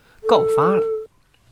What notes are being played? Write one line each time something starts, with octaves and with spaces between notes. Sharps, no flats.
A4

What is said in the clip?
告发了，